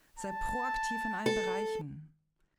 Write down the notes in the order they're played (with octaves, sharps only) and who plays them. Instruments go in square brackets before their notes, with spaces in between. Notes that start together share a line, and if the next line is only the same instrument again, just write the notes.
[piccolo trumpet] A5
[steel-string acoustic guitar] A4